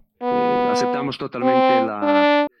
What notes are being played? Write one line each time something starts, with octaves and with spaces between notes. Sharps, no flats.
B3
C4
D4